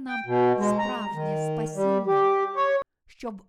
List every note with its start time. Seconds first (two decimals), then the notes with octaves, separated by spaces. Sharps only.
0.08 G5
0.26 B2
0.58 G#3
0.78 A#5
1.14 D#3
1.75 G3
2.07 G4
2.56 C#5